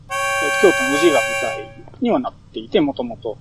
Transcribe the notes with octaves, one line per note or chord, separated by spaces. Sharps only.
C#5 G5